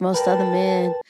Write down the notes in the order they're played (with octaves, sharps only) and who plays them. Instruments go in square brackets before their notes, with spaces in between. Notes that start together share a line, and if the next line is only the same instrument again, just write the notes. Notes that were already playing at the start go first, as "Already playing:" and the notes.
[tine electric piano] A#4 G5 A#5 [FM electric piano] B4 [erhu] A5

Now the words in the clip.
most other men,